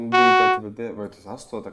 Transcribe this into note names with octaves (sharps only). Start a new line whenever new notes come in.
F#4